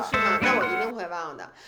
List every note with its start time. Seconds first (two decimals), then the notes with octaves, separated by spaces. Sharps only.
0.14 G#3 A4 C5 E5
0.42 A#3 D4 B4 F#5 G#5
0.61 A4 F#5 C6 F6 F#6